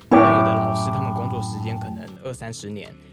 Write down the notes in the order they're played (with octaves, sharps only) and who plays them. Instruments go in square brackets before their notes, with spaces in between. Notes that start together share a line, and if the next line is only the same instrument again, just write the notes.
[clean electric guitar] F#2 A2 G4 [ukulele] E4 C#5